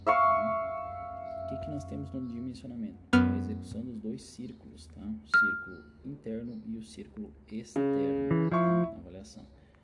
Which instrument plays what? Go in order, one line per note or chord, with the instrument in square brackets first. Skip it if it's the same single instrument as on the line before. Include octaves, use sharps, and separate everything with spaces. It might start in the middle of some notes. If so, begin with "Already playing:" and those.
[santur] E5 F5 C#6
[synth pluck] F#2 B3 F6
[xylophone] F6
[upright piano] C#3
[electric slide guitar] E3
[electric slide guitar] F3 [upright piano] E4 C#6